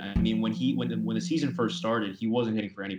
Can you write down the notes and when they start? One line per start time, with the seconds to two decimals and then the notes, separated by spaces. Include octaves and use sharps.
0.16 F3 F#3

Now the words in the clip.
I mean, when he when when the season first started, he wasn't hitting for any